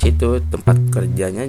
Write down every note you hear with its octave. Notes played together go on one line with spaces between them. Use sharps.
D#2
B2